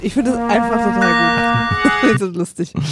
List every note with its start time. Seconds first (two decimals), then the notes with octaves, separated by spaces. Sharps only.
0.20 A#3
1.01 D6 F#6 A#6
1.69 G#4 F#5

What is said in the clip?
Ich finde es einfach total gut. Das finde ich so lustig.